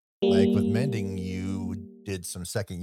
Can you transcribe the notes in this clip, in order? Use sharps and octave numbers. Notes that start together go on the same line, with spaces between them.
G3 A#3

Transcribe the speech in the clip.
like with mending you did some second